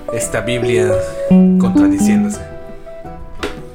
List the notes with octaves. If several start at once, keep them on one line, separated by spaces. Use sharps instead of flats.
D5
F#4
C#5
F#3
D4
G#3